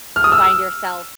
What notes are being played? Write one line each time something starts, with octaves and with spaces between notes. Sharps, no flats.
F6
D#6
E6